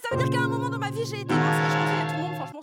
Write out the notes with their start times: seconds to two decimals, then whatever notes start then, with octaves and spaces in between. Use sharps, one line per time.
0.11 A#2 C#3 C5
1.29 G#2 D#3 F#4 C#5 F5 A5 E6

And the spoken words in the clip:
ça veut dire qu'à un moment dans ma vie, j'ai été mince. Et je conseille à tout le monde, franchement,